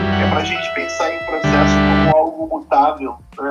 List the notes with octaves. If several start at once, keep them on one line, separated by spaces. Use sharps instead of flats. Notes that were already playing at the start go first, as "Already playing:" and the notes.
Already playing: F#2 E3 G3
F#5
E5
D2 D3 G3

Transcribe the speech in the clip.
é para a gente pensar em processo como algo mutável, né?